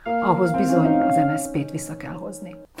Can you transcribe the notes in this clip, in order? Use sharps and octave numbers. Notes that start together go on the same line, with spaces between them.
A#3 F5
C4
C#4
D#4
C#4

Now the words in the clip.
ahhoz bizony az MSZP-t vissza kell hozni.